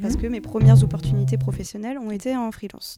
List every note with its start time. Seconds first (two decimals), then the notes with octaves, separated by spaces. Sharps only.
0.10 B3 D#4
0.61 C3
0.77 D#3 E3
1.04 C3
1.53 F#3